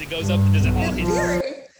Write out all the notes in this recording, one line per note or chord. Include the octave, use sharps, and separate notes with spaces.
G2
B1
F3